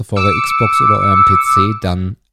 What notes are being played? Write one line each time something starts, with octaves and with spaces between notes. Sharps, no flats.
D6 E6 C#7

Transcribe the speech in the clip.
auf eurer Xbox oder eurem PC dann